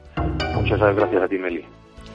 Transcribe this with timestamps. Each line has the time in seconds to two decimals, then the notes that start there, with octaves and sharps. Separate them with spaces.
0.17 C2 F2 D#3 E3 F5
0.40 E2 G4 D#5 F#5 D7
0.54 C#2 G#2 B2
0.98 F4 F#4 A4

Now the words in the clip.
Muchas gracias a ti, Meli.